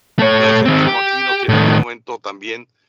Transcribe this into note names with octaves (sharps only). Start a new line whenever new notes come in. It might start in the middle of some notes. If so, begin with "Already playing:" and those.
A3 C#5
D#3 C4
G4
A2 D#3